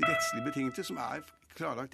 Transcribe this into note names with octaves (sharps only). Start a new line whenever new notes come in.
E5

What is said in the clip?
rettslige betingelser som er klarlagt